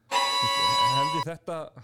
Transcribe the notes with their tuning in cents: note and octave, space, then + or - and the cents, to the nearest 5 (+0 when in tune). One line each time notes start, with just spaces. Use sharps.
C#5 +0 B5 +0